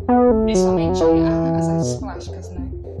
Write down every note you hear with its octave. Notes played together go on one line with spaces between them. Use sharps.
B3
A3
F#3
E3
F#3
E3
B2